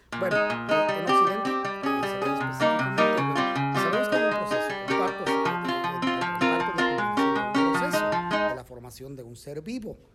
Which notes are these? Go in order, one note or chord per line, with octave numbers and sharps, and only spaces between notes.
A#2
G#3 D#4
A#2
G#3 D#4
G3
C4 G4
G3
C4 G4
G3
C#4 G#4
G3
C#4 G#4
C3
G3 A#3 D#4 A#4
C3
G3 A#3 D#4 A#4
C#3
G3 C4 F4
C#3
G3 C4 F4
G#3
D#4 G#4
G#3
D#4 G#4
G3
C#4 G4 A#4
G3
C#4 G4 A#4
F3
C4 F4
F3
C4 F4
F3
C4 F4 A#4
F3
C4 F4 A#4
G#3
C#4 G4 A#4
G#3
C#4 G4 A#4
F3
G#3 D#4
F3
G#3 D#4